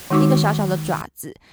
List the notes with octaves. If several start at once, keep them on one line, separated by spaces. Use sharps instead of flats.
D#3 G#3 D#4 F#4 C#6 D6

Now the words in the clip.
一个小小的爪子，